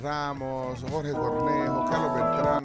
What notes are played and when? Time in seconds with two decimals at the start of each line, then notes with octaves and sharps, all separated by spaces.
1.13 D#3 B3 A#4
1.29 B5
1.59 E4 F#4
1.89 E3 G4 A4 C#5
2.20 D5 E5 C#6 D6
2.40 D4